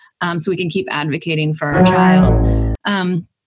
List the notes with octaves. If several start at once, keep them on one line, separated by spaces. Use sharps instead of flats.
F#3
A1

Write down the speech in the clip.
um, so we can keep advocating for our child. Um,